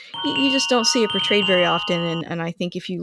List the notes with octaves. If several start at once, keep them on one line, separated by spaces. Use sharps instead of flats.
A#5 C#6 F#6 G7
F#7
F7
F#7
A#5 D#6 F#6
G7
F#7
F7
G#5 C6 D#6 F7
F#7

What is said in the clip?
you, you just don't see it portrayed very often and, and i think if you